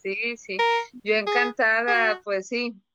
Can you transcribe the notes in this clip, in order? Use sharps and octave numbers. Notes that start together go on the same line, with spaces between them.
A#4
G#4
G#4
F#4